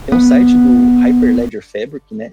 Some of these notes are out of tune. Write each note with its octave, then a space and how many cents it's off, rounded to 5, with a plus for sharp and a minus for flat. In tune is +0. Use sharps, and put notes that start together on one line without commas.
B3 -5